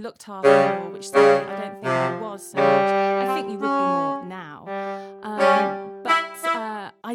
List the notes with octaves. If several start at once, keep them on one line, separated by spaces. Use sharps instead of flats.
C#3 G3
C#3 G3
G3
C3 F3
C#3 G3
C4
C#4
G3
G3 C#4
E4
E4